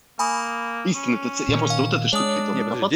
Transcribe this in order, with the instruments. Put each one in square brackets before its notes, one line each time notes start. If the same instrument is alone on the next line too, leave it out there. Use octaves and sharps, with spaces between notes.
[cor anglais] A#3 [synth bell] G#5 B5 D#6
[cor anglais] C#4
[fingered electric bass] A#2 D#3
[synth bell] F5
[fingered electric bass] G#3 [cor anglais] D4 [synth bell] C#5 D#6